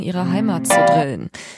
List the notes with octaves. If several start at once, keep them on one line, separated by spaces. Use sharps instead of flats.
A2 C3
B2 E3 G3 D5 F5 B5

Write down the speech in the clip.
ihre Heimat zu drillen.